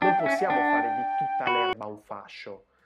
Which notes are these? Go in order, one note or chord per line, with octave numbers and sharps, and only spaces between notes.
D4 G5
E5
C#4
F#5
D4 G5
F#5
A5
G5
F#4 B5